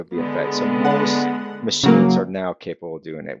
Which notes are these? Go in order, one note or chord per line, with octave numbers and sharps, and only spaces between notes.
D3 G#3 B3
F#5
C#3 F#3 A#3